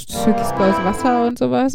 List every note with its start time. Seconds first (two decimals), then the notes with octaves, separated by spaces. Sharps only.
0.11 F2 G3 A#3
0.34 C3 E3
0.55 G2 C4 E4
0.78 D3
1.00 G2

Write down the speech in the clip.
türkisblaues Wasser und sowas.